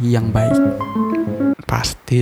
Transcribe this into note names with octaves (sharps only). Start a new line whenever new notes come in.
F#2
E5
C#4
G#2
C6
A3
E4
G#2
C#4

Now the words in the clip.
yang baik. Pasti